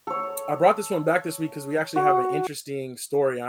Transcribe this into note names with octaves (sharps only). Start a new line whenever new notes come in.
A4 C#5
F#4